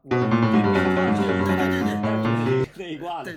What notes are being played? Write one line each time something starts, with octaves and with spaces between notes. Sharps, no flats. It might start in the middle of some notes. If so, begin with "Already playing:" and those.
B2
A2
A#2
A2
G#2
G2
F#2
F#2
F#2
G#2
G2
F#2
G2
F#2
F#2
G#2
A2
A#2
C3